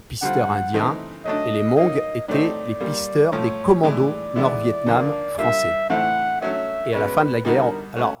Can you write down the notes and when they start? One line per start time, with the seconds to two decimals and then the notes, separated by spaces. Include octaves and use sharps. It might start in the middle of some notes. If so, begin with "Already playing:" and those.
0.22 D3 G3 C4 F4 F#5
0.73 C3 E3 A3 C4 D#4
1.25 F#3 A3 D4 D#5
1.77 F#3 A#3 D#4 D#5
2.28 A2 F#3 A3 C4 D#4 D5
2.80 A#2 G3 A#3
3.32 A2 F3 A3 C#5
3.83 A2 E3 G#3 D5
4.36 E3 G#3 B3 E4
4.86 D3 F3 A#3
5.38 G3 A#3 D4 F4 E5
5.90 A2 E3 A3 C4 E4 F#5
6.41 F#3 A3 C#4 F#4 E5
6.93 B2 G#3 C#4 B4
7.45 D3 G3 B3 D#4 F#4 A#4
7.96 A3 C#4 F#4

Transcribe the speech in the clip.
pisteur indien, et les Hmong étaient les pisteurs des commandos Nord-Vietnam français. Et à la fin de la guerre, alors